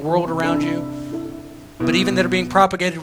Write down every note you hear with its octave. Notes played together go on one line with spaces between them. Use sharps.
E3
C3
D4 A4 E5 B5
E4 A4 E5
B2 E4 A4 E5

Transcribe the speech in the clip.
world around you, but even that are being propagated